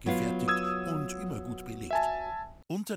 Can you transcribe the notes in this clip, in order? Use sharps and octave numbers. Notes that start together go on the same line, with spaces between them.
F#3 B3 F4
D#6 E6 G#6
E5 G#5 A5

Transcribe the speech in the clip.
gefertigt und immer gut belegt. Unter